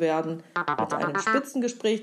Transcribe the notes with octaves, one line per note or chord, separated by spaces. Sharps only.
F3
D3
A2
D3
F3
G3
A3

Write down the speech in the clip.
werden– mit einem Spitzengespräch